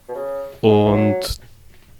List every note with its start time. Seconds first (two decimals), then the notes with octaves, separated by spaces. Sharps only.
0.09 B2
0.15 C#3
0.67 G#3
0.86 E3
0.94 F#3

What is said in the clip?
Und